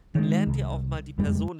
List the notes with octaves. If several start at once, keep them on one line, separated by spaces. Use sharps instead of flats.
D#3 G#3
C2
F#1 F2 G3 G#3